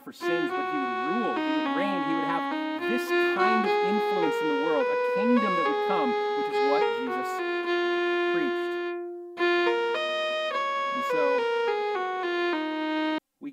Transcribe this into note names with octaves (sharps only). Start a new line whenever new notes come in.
F4
F#4
D#4
C#4
D#4
F4
F4
F#4
G#4
A#4
B4
C#5
G#4
G#4
A#4
F#4
F4
F4
F4
A#4
D#5
C#5
B4
A#4
G#4
F#4
F4
D#4